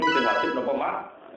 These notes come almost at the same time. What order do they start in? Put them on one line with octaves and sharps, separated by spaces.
B5 F#6 E6 G#6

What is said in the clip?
Ini yang wajib nopo mak